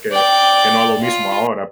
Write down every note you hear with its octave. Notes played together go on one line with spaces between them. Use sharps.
D5 G5
F4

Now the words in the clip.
que, que, no es lo mismo ahora,